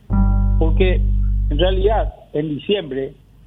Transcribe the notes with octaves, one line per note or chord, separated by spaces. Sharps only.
G1 G3